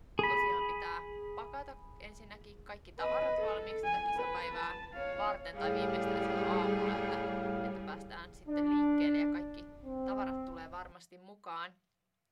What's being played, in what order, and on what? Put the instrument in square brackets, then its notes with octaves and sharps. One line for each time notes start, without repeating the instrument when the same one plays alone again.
[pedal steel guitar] G#4 B5
[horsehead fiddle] B4 D#5
A4
G#5
B4
A5
C#5 F5
[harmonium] A2 F5 [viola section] G3 G#4
[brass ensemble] D4
C4